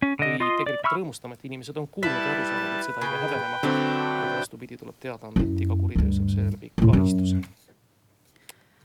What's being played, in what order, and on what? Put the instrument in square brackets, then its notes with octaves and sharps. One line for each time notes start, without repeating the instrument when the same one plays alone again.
[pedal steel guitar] C#4
D3 D#5
F4 D#5 C6 D#6
D5
E5 B5 C#6 E6 F6
[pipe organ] G3 A5 [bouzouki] E4 [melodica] B4 [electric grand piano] B6
[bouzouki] C#3 [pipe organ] G5
[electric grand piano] D3 C4 [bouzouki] F#3 A3 D4
[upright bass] F#2 E4
D2 G2
D2 A2
F#2